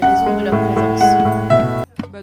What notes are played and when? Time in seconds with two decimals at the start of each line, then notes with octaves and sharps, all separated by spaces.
0.02 F#2 F#5
0.26 G#3
0.52 A2
0.76 A2
1.01 G#3 F#5
1.25 A2
1.50 B2 E5